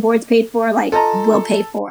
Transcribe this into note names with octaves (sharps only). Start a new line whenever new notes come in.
F4 A4 D#5 A#5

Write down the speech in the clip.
boards paid for, like we'll pay for